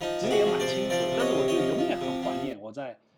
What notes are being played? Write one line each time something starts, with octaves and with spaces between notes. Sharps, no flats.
F3 D#4
C3
F#4 G#4
F3
C5 D5
C3
F3 C5 D5
C3
C#5 D#5
C3
C#5 D#5
F3
F3
C3
F3